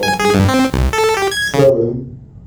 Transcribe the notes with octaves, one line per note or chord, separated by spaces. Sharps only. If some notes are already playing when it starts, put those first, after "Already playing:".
G#5
G#4
G2
C4
C2
A4
G4
G#6
C#3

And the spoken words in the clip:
of me. 7